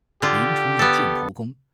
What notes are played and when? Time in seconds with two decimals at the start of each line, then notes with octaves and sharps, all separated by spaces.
0.22 D3 F4 G4
0.79 B3 A4